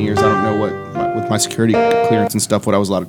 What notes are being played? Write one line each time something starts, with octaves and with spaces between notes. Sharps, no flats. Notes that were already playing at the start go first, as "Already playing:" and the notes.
Already playing: G2 D3 G3
G4
F4
A#3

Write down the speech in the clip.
years. I don't know what my, with my security clearance and stuff what I was allowed